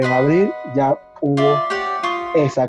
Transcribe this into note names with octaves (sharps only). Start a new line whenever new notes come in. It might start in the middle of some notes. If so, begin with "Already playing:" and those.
B4 D#5 F#5 C6
F4 D5 E5
G4 C#5 D5 F#5
F4 C#6 D#6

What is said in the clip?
en abril ya hubo esa